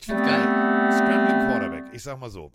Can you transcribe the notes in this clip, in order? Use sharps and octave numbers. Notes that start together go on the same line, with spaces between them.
G3 A3 B3 C4